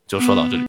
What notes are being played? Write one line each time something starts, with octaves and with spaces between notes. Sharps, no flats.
B3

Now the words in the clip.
就说到这里。